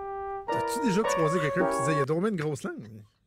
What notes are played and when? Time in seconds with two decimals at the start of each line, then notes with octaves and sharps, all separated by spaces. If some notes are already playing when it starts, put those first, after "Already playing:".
Already playing: G4
0.48 E4 A#4 B4 D5 A#5
1.04 B4 C#5 D5 A#5 C#6
1.60 C#4 E4 G4 A#4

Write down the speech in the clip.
T'as-tu déjà croisé quelqu'un qui disait, il a drôlement une grosse langue?